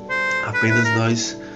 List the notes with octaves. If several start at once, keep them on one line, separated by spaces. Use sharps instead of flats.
C5
B4
B4
A#4